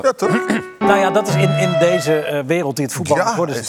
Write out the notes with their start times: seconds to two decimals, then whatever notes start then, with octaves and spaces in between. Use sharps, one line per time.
0.24 F#4
0.81 A3 C#4 G4
1.28 D2 E5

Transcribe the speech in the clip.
Ja, toch? Nou ja, dat is in, in deze eh, wereld die het voetbal ja, geworden is